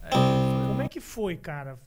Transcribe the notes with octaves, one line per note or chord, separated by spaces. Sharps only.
C2 C4